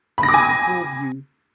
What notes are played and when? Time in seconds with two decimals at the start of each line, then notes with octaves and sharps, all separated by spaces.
0.18 B5
0.23 A#6
0.29 D6
0.34 G#5